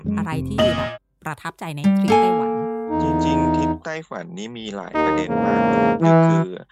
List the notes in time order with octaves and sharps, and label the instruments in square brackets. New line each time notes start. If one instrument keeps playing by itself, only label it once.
[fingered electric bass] F#2 G3 G#3
F1 C3
[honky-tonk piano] A#2 D#5 F#7
[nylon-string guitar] G3
A#3 A4 G#5
[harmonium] E2 D#4
[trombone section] D#2 D#4
E2 G#2 C#3 A#3
E3